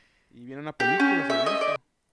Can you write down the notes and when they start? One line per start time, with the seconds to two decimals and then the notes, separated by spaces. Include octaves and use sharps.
0.80 G4
1.00 C#4
1.30 E5
1.46 D#5
1.61 D5